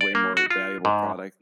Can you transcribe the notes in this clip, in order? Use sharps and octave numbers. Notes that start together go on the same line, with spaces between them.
D5
A#3
F#4
F4
G#2